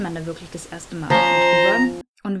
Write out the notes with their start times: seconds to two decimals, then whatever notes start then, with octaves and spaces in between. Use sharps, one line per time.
1.10 F3 C#4 C5 A#5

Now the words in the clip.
man da wirklich das erste Mal auf und drüber. Und